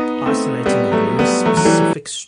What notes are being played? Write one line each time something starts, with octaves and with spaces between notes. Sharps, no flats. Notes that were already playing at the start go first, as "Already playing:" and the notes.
Already playing: B3 D#4
A3 C4
G3 B3
F#3 A3
G3 B3
F#3 A3
F#3
E3 G3